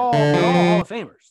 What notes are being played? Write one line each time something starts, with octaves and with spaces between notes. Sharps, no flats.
D3
F3
F3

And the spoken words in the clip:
all they're all Hall of Famers.